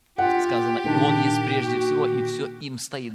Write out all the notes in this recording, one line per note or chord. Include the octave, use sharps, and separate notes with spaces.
F4 G4 F#5
A#2 D#3 A#3 D4
F#4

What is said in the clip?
сказано, «И Он есть прежде всего, и все им стоит».